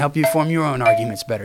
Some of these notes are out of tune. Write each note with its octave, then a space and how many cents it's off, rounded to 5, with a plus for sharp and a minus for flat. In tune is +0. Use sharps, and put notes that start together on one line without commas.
E5 -10
E5 +40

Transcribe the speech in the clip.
help you form your own arguments better.